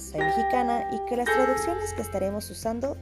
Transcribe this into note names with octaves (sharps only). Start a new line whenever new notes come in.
G4 A#6
G#4 A4 G6 A#6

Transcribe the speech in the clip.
soy mexicana y que las traducciones que estaremos usando